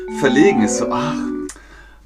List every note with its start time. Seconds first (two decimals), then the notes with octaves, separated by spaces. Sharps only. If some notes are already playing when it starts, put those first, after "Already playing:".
Already playing: F#4
0.08 A3
0.15 A5
0.25 A3 G5
0.38 G5
0.42 C4
0.50 F#5
0.58 F#4 B4
0.68 C5
0.74 B3 D5
0.91 B3
1.07 D4
1.24 F#4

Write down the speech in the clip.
Verlegen ist so, ach,